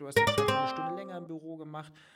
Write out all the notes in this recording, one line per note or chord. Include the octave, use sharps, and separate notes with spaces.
A#4
D5
G#4
C4